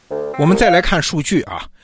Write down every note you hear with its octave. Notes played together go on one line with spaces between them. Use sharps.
D2
C4
C2
F5